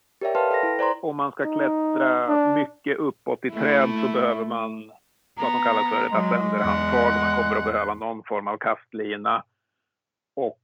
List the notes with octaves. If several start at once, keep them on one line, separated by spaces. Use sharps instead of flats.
G4 A#4 C#5 D5 E5 G5
B4 F5 G5 A5 C6 F6
A4 B4 G5 B5 A#6
E4
C5 D5 A#5 C6
D#4
D4
A3 E4
B3 A#5
F#3 G#3
E2 F#5 F#6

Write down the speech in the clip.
om man ska klättra mycket uppåt i träd så behöver man vad som kallas för ett ascenderhandtag. Man kommer att behöva någon form av kastlina.